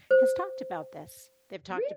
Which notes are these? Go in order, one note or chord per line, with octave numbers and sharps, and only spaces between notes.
C5